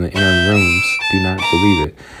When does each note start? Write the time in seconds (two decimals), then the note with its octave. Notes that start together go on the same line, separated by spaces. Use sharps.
0.15 E5 G6
0.54 E6 D7
1.01 A5
1.38 A#5 D6